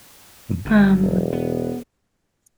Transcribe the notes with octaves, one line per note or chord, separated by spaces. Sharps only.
G1 G2
E1
B3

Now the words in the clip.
mm. um,